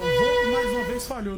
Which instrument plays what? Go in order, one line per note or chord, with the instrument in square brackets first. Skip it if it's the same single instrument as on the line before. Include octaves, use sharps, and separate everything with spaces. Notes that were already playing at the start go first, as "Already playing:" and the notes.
Already playing: [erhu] B4